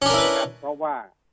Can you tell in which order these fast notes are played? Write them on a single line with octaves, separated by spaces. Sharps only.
C#4 D4 A#4 E4 B4